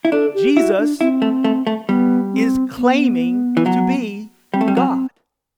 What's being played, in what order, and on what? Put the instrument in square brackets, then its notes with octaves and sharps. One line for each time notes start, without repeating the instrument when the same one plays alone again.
[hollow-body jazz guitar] E4
[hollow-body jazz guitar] D4 [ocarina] A4
[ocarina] G4
[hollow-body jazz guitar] E4 [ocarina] F#4
[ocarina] D4
[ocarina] C4 [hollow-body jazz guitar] E4
[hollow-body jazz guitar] A3
A3
A3
[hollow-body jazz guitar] G3 [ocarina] B3
[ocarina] C4
B3
[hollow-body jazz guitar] E3
F#3
[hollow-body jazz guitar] G3 [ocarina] C4
[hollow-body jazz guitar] A3
G3
F#3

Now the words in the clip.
Jesus is claiming to be God.